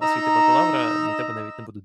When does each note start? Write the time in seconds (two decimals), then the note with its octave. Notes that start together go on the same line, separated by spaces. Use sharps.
0.01 D#4 A#5 E6